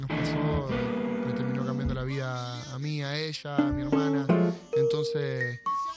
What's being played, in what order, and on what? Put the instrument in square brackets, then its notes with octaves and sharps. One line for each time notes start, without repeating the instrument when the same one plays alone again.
[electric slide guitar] D#3 E3 A3 D4 D#4
G3 A#3 B3
[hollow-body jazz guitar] D4
C#4 A4
F3 F#3 G#3 A3 F4
[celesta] A#4
A#6
C#6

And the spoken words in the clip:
nos pasó me terminó cambiando la vida a mí, a ella, a mi hermana. Entonces,